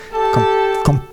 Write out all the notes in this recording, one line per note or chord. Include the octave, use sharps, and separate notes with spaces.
G4 A4 A5